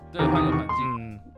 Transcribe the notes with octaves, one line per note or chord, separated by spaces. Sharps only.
E2 C3 D#3 A#5
D#6
C#6
C6